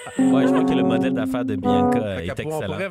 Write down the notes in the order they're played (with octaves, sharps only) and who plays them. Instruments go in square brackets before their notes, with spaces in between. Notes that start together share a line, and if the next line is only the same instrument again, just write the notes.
[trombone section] C#3 F#3 [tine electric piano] C4
[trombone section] C#3 B3